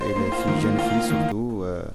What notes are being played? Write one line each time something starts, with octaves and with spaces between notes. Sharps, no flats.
C5
A#3
F4
D#3
A#3
F4
A#3
D#3